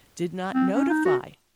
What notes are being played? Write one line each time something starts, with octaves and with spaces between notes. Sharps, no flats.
C4
C#4
D#4
F#4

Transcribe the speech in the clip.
did not notify